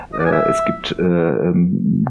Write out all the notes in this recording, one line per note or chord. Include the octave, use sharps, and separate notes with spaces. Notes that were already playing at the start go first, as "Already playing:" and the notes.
D#5
D5
G#5
E5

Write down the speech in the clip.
Äh, es gibt äh, ähm,